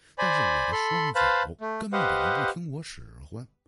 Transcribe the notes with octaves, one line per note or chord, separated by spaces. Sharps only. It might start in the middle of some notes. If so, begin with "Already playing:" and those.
C5 D5 G#5 B5
A4 B5 C6
B4 C5 F5 A5 B5
A3
G4 B4 C5 D#5 F5 F#5